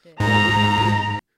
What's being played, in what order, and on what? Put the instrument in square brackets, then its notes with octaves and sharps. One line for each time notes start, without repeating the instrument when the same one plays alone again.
[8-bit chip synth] G#2 [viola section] A#5